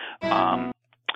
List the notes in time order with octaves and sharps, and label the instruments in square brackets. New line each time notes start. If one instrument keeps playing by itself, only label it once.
[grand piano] B1 [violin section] E4
[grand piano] B2
B3